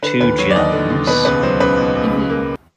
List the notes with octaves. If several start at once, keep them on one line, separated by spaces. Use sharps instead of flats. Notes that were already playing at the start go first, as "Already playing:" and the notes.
D3 B4
D#2 B4
F#3 C#5
D5
D#2 D#5
D3
D#2
B2 B4
C#2 B4
F#3 C5
C#2 B4
B2
C#2
C#3
A#3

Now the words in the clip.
two gems, mm-hmm.